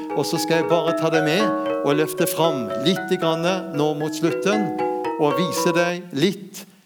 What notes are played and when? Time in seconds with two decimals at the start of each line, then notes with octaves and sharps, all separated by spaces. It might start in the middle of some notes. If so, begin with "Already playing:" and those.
Already playing: D#4 A#4 A#5
0.10 G#4 B4 G#5
0.35 D#4 G#5
0.53 A#4 A#5
0.62 G#4 B4
0.70 E5 E6
0.87 D#4 E5 E6
1.14 A#4 C#5 F#5 F#6
1.40 D#4 C#5 C#6
1.66 A#4 C#5
1.92 F#4
2.18 C#5
2.44 F#4 E5 E6
2.70 C#5 E5 E6
2.96 E4 F#5 F#6
3.22 B4 E5 E6
3.48 E4
3.74 B4
4.00 D#4
4.27 F#4 B4
4.53 D#4 F#5
4.79 F#4 B4 G#5
5.04 E4 A#4 A#5
5.31 B4 C#5 C#6
5.57 E4 B4 B5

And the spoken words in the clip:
og så skal jeg bare ta det med og løfte fram litt nå mot slutten, og vise deg litt